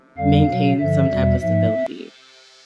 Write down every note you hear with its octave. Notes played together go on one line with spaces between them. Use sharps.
F2 D3 G3 F5
B2 F#3
G2 D3 F3 E5
E2 B2 G3
G#2 F3 E5